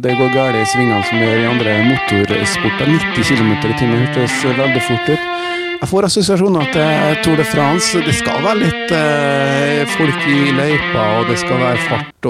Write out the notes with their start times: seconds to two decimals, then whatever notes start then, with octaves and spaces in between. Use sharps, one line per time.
0.09 G4
1.02 F4
1.14 E4
1.26 D4
1.37 A#3
1.49 A3
1.60 A3
1.73 E4
1.84 F4
1.96 G4
2.07 F4
2.31 A3
2.42 G3
2.54 F3
2.66 G3
2.77 A3
2.89 G3
3.00 G3
3.12 F3
3.24 E3
3.35 D3
4.28 C3
4.41 D3
4.52 C4
4.63 E4
4.75 F4
6.61 C4
6.74 A#3
6.85 A3
6.96 G3
7.08 A3
8.01 A#3
9.89 G3
10.04 F3
10.19 E3
10.34 F3
10.46 F3
10.70 E3
10.81 F3
11.75 E3
11.86 D3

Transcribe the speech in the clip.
det går galt i svingene som det gjør i andre motorsporter. 90 km i timen hørtes veldig fort ut. Jeg får assosiasjoner til Tour de France. Det skal være litt eh, folk i løypa, og det skal være fart